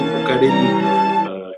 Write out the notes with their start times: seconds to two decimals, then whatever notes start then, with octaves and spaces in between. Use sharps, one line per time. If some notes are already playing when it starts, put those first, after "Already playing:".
Already playing: E3 A#3 C#4 A5
0.45 E3 G3 C#4 A#5
0.81 A5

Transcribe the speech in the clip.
en Bucareli, para